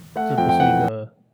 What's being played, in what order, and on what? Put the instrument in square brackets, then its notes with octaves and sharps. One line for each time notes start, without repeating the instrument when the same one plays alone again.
[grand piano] A3 F#5
F2 G5
G5
E3 F#5